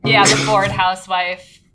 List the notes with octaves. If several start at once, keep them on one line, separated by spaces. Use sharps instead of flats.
C#3